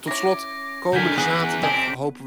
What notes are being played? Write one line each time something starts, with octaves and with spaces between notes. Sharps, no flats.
E4 C#5 D6 A#6
D3 A#4 G#5 G6 B6
E2 B3 G#4 F#6
C4 G4 A4 D#5 G#5 D7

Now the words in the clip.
Tot slot, komende zaterdag hopen